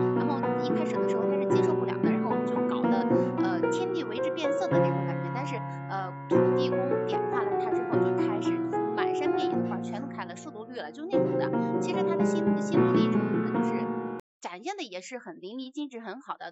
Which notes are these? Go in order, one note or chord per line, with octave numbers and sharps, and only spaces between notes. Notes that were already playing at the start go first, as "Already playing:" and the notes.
Already playing: B2 F#3
A#3
B3
A3
G3
G3
B2 F#3 G3
A3
B3
B3
A#3
B2 F#3 C4
E4
A#4
C5
C#5
C#3 F3 C5
B2 F#3 C5
C5
C#5
A4
G#4
G4
F#4
F4
B2 F#3 F4
E4
E4
G#4
F#4
F4
F#4
F4
A#2 F3
C3 D#3 F#3 C4
C4
A#3
F#3
G3
G#3
G#3
B2 F#3 A3
A3
G#3
A3
A#3